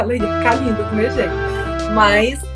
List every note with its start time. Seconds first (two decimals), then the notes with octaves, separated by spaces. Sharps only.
0.20 E3 E4
0.55 A2 E4
0.92 E3 G4
1.28 A2 G4
1.65 E3 E4
2.01 A2 D4